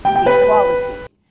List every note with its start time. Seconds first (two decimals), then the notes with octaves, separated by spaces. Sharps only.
0.05 G5
0.16 G5
0.26 B4